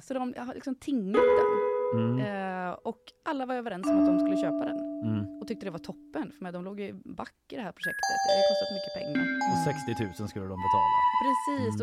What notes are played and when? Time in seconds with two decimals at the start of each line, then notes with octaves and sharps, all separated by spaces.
1.14 G#4 B4
3.84 D4 E5
7.84 G#6
8.03 G5
8.29 D5
9.15 C4
9.41 G#5
10.57 A5 B5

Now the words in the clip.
Så de har liksom tingat den. Mm. Eh, och alla var överens om att de skulle köpa den. Mm. Och tyckte det var toppen, för de låg ju back i det här projektet. Det har ju kostat mycket pengar. Och 60 000 skulle de betala. Precis, Mm.